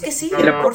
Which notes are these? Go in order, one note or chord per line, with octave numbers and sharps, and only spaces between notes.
D3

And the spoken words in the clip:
que siguen, por